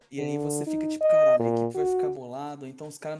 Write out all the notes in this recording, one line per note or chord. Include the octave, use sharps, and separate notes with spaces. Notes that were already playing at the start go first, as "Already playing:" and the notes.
D3
D#4
D#5
A#2
F#4